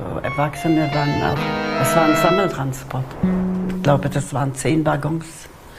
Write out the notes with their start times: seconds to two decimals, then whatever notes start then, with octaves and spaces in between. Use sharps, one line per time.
0.24 C#6
0.54 F5
0.93 A4
1.36 D#3 G#3 A#3 B3
1.74 E5
3.23 F#3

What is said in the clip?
Erwachsene waren auch Das war ein Sammeltransport. Ich glaube, das waren zehn Waggons.